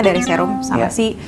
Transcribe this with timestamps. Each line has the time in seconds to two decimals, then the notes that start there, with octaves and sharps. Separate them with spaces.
0.03 G4
0.15 B3
0.27 C4